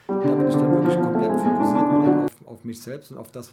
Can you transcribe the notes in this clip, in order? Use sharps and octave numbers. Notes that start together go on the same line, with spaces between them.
G3
D3
C4
D3
F3
F3
F3
A3
G#3
G#3
D4
D4
D3
F#3